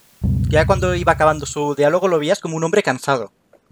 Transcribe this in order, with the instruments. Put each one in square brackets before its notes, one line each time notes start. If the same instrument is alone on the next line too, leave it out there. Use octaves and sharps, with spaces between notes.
[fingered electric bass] C#2 F#2 B2 G3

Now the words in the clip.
ya cuando iba acabando su diálogo, lo veías como un hombre cansado.